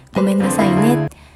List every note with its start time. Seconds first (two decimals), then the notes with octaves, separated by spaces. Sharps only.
0.16 G#3 B4 C5
0.40 F2 D3 C4
0.59 F2 D3 A#3 E4 F5
0.77 D2 G#4